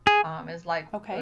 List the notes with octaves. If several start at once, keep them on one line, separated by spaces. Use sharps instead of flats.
G#4